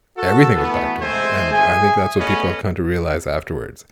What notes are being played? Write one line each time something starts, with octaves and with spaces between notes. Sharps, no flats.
F#4 A4
E3 A3 B3
G#3 A3 C4 C5 G#5
G#4 E5 G#5
A3 B3 C#4 B4 D#5